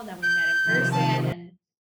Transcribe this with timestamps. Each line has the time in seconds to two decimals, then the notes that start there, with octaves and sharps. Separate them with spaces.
0.23 G6
0.63 C3 D#3 F3
0.92 A5